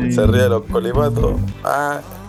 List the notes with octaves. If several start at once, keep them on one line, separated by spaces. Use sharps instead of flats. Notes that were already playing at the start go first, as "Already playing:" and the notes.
F3
G2
F#3
F#1 A#2
G1 D3
G2